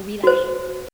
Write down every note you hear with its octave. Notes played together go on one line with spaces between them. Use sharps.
F#4 C5